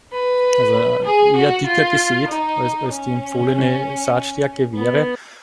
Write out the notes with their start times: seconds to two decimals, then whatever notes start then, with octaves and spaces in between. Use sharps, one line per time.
0.12 B4
1.05 G#4
1.37 F#4
1.67 F4
2.28 D#4
2.90 C#4
4.75 B3